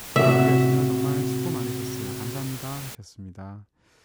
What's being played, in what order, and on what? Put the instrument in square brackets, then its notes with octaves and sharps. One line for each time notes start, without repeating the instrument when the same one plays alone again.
[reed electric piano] A2 F#4 [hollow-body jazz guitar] C3 [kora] E5